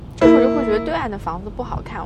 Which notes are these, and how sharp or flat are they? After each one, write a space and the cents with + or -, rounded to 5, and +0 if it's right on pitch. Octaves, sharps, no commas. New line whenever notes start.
A#3 -15 E4 +0